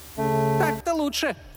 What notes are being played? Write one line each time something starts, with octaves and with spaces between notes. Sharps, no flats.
C#3 A3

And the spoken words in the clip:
«Так-то лучше.